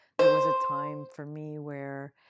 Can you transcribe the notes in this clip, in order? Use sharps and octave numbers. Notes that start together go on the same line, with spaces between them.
C5